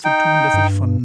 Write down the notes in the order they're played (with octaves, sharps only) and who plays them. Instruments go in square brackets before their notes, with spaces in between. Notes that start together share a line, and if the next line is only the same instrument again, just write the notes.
[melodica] D#4 G5
[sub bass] G2